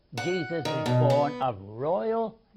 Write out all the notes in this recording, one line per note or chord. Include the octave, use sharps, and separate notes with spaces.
F#5
D#3
B2
B3